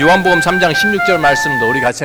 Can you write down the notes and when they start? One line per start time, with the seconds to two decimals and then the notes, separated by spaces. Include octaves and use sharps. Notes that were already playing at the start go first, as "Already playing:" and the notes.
0.01 G5
0.26 G5
0.50 G5
0.74 G5
0.99 F5
1.23 A5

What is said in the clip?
요한복음 3장 16절 말씀도 우리 같이